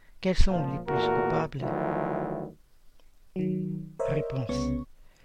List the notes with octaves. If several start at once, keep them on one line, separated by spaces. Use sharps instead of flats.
C#2 A#2 F3
E2 A#2 A3 F#4 A#4
D2 D#3 F3 F#3 E4
D#3 F#3
A#4 C5 C#5 D#5 E5
C2 C#3 B3 C#5 C#6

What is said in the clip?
quels sont les plus coupables? Réponse.